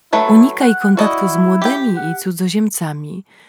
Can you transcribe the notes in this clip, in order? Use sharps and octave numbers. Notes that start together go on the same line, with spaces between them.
F#3 A3 E4 B4
F#5
E4 F#4 D5 D#5
G4 G5
F#5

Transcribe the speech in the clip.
Unikaj kontaktu z młodymi i cudzoziemcami.